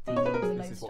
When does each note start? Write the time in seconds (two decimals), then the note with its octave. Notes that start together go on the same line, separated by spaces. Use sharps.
0.07 B2 D#5
0.16 C#5
0.26 B4
0.34 A#4
0.42 F#3 G#4